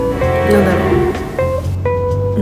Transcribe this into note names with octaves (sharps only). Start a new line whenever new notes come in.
D3 G#3 E4 F#4 G4 A#4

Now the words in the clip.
なんだろう。